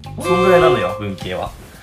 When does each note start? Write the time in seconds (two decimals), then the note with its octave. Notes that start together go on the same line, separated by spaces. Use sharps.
0.23 C5 D6